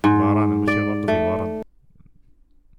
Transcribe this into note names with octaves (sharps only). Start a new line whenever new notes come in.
G#2
D5
A3